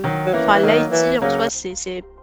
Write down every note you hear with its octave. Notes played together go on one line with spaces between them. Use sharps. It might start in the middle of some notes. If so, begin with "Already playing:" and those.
D#3 F#3
F#3
E3 A#3 C#4
E3
D#3 F#3 A#3
E3
C#3 F#3 A#3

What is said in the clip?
enfin, l'IT en soi, c'est